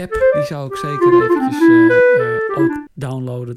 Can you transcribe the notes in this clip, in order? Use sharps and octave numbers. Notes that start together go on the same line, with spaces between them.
A4
C5
D5
G4
F4
F4
A4
F4
D4
C4
D4
E4
B4
A4
G4
E4
D4